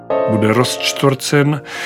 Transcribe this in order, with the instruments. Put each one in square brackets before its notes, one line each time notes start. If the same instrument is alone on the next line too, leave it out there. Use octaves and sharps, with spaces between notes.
[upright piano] C#4 A4 C5 C#5 D#5 E5